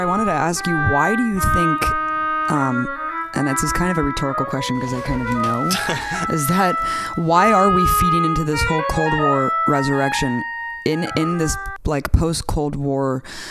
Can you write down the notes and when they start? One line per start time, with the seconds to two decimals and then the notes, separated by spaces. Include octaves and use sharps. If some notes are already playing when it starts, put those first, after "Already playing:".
Already playing: G#4
0.56 G4
1.36 D#4
1.75 D#4
2.51 D#4
2.56 C#4
2.69 C#4
2.82 C#4
2.95 D#4
3.09 E4
3.35 G4
3.48 E4
3.62 E4
4.30 D#5
4.42 C#5
4.55 B4
4.95 C#5
5.05 B4
5.14 A#4
5.25 B4
5.35 D#5
5.54 E5
5.75 G#5
5.87 A#5
6.00 G#5
6.14 E5
7.33 G#4
8.52 A#4
8.66 B4
8.79 C#5
8.93 G#5
9.05 A#5
9.19 D#5
9.33 E5
9.72 A#5
9.93 G#5
10.13 A#5
10.92 G#5
11.06 E5
11.18 G#4
11.32 G4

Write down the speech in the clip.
I wanted to ask you why do you think, um, and it's just kind of a rhetorical question because I kind of know, is that why are we feeding into this whole Cold War resurrection in in this like post Cold War